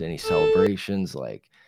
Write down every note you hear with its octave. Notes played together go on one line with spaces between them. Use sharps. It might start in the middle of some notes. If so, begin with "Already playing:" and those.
A4